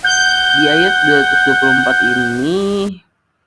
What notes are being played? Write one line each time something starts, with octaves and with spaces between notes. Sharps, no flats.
F#5 G6